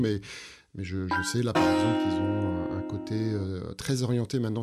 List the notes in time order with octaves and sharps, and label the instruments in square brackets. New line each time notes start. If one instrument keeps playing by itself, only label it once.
[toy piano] D4 [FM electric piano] B5 F6 G6
[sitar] C4 D#4 F4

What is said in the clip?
mais mais je, je, sais là par exemple qu'ils ont un, côté euh, très orienté maintenant